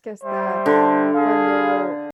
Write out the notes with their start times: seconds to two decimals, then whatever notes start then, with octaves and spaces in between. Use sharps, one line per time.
0.24 G3 C5 E5
0.66 D3
1.13 G#4 F5